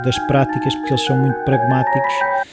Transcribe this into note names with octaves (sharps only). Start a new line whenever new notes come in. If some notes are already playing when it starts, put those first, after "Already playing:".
Already playing: F#4 F5 G5 F6 G6
D#4 G#5 G#6
D#4 A5 A6
A#4 G#5 G#6
F#5 F#6
F#4
G5 G6
G6
C#5 G#5 G#6
A5 A6
C#5 A#5 A#6
B5 B6
C#5 G5 G6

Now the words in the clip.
das práticas porque eles são muito pragmáticos